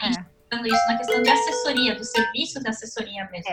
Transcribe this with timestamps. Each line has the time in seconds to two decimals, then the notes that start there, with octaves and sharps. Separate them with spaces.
0.69 F5 G5 E6 G6
1.08 A4 B4 C7
1.25 A#5 A#6 D7
1.52 B4
1.77 F#6
2.15 A#5 G6 A6